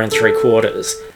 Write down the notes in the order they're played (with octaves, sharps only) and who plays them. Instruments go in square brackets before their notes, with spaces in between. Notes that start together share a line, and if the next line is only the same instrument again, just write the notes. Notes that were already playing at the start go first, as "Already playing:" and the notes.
[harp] A4